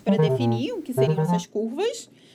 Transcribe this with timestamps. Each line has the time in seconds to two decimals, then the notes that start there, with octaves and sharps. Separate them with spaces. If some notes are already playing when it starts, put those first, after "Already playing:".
0.08 G3
0.18 D#3
0.28 C3
0.38 A#2
0.98 C3
1.07 D#3
1.17 D#3
1.27 F3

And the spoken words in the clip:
para definir o que seriam essas curvas.